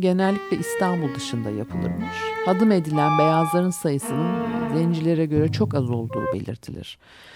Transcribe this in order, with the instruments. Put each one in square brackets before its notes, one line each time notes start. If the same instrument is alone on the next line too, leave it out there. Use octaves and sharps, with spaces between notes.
[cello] G4
A#4
C#4
F2
A4
[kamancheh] G#5 D6
[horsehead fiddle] A3 A#3
[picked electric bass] G#2 B2 D#3
[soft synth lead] C5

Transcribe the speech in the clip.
genellikle İstanbul dışında yapılırmış. Hadım edilen beyazların sayısının e, zencilere göre çok az olduğu belirtilir